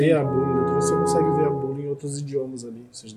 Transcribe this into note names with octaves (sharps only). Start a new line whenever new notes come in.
F2 C#3 G#4 B4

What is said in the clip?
ler a bula eletrônica, você consegue ver a bula em outros idiomas ali, ou seja,